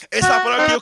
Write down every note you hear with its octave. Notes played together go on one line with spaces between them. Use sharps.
F#4
C4 D#4